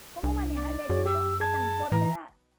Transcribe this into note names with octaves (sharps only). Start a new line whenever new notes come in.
C2 D4
D5
F#2 F#4 G#4 C#5
G4 E6
G#4 A5 G#6
A2 E3 A#5